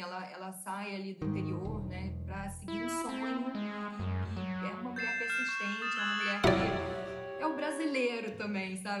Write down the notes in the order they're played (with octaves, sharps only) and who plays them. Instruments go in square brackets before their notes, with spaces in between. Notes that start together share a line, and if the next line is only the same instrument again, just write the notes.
[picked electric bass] G#2 D#3
E1
[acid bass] E4
C4
G#3
F#2
F#3
[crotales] G6 A6 C7 E7
F6 G6 C7 E7
C#6
D#6 F6 A6 E7
E6 F#6 G#6 F#7
F#6 A6 C#7 D7 E7
[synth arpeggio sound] F#3 E4 [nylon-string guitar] G4 [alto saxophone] C#5 [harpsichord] D5 F#5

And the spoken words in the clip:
ela, ela sai ali do interior, né, para seguir um sonho e, e, e é uma mulher persistente, é uma mulher que é o brasileiro também, sabe?